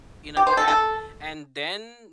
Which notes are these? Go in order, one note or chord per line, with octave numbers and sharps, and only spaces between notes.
G4
C5
A4
A4